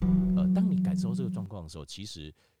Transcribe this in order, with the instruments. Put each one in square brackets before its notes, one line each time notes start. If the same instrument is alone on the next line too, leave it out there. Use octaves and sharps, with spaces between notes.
[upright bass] E3 F#3